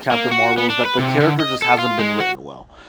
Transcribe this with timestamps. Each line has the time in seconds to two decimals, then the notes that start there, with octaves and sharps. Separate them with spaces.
0.12 A#3
0.31 F#4
0.58 B3
0.70 D4
0.85 B4
0.99 C3
1.20 D3
1.40 D#5
1.62 A4
1.79 F4
1.99 G#3
2.20 F#4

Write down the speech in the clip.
Captain Marvel is that the character just hasn't been written well.